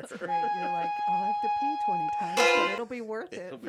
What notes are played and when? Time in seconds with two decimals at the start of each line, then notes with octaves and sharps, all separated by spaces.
0.29 G#5
2.37 F4 B4 C5